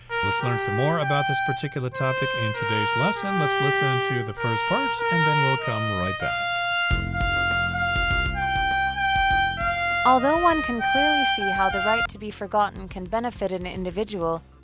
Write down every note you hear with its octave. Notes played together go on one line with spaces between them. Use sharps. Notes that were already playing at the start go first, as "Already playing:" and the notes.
A#4
G4
G5
C5
A#4
G4
A#4
A#4
D#5
F5
F5
F5
G5
G5
F5
D#5
G5
G5
F5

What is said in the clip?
Let's learn some more about this particular topic in today's lesson. Let's listen to the first part and then we'll come right back. Although one can clearly see how the right to be forgotten can benefit an individual,